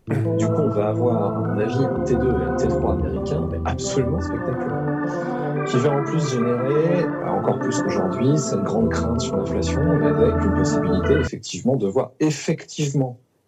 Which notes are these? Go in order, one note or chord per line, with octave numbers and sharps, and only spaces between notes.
A2
E3
A3
A2
A2
E3
A3
A2
B3
C3
F3
D2
B3
C3
F3
D2
E2
C3
G3
E2
E2
C3
G3
E2
D4
F3
B3
D3
D4
F3
B3
D3
G4
A3
E4
D3
G4
A3
E4
D3
D4
F3
A3
C3
D4
F3
A3
C3
A3
C3
E3
E2
A3
C3
E3
E2
D4
D3
A3
E2
D4
D3
A3
E2
B4